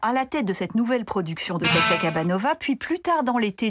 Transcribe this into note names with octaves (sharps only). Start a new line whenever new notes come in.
A#3
E3
A3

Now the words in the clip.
À la tête de cette nouvelle production de Katia Kabanova, puis plus tard dans l'été